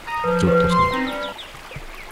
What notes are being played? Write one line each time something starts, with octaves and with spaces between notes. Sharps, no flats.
A#5 D#6
F3 B4
G4 B4 C5
C6
C4 D#4
G3 C#4